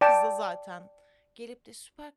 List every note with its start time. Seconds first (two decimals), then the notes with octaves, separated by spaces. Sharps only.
0.01 D5 G5 A5